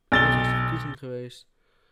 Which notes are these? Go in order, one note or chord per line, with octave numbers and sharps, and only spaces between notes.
B1 A6 G7